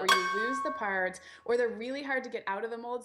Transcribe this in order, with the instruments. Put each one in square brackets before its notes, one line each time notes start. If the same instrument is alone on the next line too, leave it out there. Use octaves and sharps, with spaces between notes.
[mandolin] C#6 G6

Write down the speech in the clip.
or you lose the parts, or they're really hard to get out of the mold.